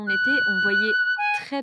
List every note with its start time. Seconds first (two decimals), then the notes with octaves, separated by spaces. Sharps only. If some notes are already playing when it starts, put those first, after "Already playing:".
0.07 F#6
1.18 G#5